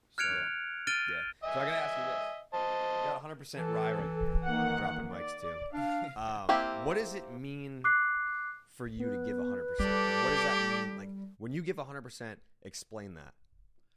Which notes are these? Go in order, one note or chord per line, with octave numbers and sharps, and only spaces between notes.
F6 F#6 G#6 C#7 D7 F7
F6 A6 D7 D#7 G7
D#5 E5 G#5
C5 D#5 A5
E3 A4
D#3 A#3 F#5
D5
D4 F5
A#3 C4 E4 G4
D6 F#6 C7
B3 B4
G3 G4 A4 D5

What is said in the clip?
So Yeah. Yeah. So I got to ask you this. We got 100% rye right here. We're dropping mics too. um, what does it mean for you to give 100%? Like, what does that mean? Like, when you give 100%, explain that.